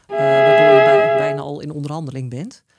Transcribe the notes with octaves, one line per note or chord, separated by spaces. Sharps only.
G#4 E5